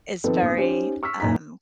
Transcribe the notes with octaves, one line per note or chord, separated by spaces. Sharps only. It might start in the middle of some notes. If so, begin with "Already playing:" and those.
D#3 F3 B3 C4 A4 B4
A#1 B3 C4 D#6
C#4 D#4 G4 C5
C#6 E6 F6 B6
F#1 A#2 D#4 A#5 B6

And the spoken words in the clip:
is very um,